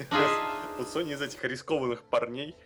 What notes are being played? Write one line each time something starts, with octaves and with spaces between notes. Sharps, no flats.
D4 D#4 F4 G#4 E5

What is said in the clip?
Вот Sony из этих рискованных парней.